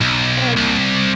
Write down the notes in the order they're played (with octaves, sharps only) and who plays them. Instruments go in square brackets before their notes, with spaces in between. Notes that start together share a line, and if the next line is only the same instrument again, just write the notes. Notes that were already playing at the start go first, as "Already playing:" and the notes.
[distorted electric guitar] B1
C2